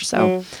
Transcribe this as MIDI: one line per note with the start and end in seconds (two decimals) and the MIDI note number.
0.17 0.38 54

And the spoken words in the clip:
So